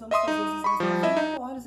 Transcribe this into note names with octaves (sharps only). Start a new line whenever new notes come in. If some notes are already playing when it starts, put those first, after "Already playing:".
D#5 E5 C6 D#6
D#4
B5 C#6
F3 G3
E4 D#5 E5
D#4